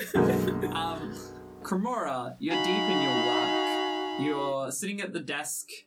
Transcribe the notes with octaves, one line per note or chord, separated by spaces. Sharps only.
B1 F#2 D3 G#3 A#3
D#4 F#4 F5 G#5 B5